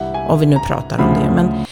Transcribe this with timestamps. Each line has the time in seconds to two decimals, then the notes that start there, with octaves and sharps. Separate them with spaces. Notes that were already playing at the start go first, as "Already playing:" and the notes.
Already playing: C2 E3 G3 E5 F#5
0.14 G#5
0.56 A#5
0.98 D2 C#3 F3 B5